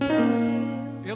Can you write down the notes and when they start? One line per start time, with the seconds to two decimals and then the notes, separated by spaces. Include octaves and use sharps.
0.01 C#4
0.10 D#4
0.18 A#3